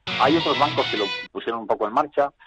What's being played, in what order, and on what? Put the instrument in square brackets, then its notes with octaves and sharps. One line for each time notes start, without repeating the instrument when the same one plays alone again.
[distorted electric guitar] F#3 A#3
F2 E3
B4 A#5
B2 E4
F4 F#5
B4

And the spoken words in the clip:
Hay otros bancos que lo pusieron un poco en marcha.